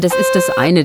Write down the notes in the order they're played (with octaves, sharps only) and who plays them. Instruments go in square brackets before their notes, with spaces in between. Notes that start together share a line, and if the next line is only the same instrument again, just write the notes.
[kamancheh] C5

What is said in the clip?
Das ist das eine.